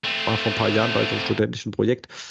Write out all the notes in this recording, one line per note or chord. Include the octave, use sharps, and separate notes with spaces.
A3 C4